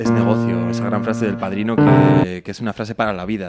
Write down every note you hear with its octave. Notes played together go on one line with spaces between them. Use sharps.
A#2
D3
C3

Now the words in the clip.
Es negocio, esa gran frase del padrino que, que es una frase para la vida,